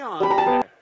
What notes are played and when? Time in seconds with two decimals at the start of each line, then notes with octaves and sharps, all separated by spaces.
0.20 G3 B5
0.30 A#5
0.38 A5
0.46 B3